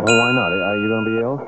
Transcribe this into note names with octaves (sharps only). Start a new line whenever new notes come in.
F6 D#7 F7